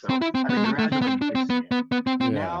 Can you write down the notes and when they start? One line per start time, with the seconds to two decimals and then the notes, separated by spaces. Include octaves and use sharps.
0.10 C4
0.22 E4
0.35 C4
0.50 B3
0.57 G#3
0.64 A3
0.79 A3
0.92 C4
1.01 B3
1.07 C4
1.22 D4
1.35 C4
1.50 B3
1.71 B3
1.92 B3
2.07 C4
2.21 C4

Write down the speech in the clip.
So I've been gradually increasing it. Yeah.